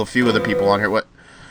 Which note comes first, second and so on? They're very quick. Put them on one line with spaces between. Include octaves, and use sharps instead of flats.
F3 E3 B3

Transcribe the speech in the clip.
a few of the people on here. What?